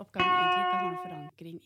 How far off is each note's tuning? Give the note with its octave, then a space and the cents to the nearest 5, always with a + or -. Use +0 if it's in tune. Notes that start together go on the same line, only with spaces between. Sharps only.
F#4 -35